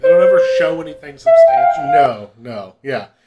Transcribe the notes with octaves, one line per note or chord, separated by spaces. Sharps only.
C5
E5
G5
F5
F5